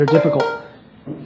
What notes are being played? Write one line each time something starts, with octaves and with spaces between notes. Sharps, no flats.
A#4
C5 D5
A#4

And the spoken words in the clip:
are difficult.